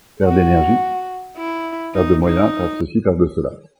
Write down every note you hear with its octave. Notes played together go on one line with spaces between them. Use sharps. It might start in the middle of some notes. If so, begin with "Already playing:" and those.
F#4
E4
D#4
D#4